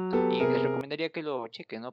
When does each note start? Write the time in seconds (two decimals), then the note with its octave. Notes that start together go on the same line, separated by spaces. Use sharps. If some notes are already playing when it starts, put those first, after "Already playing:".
Already playing: F#3
0.13 B3 G4 A4
0.39 C3 G#4 A#4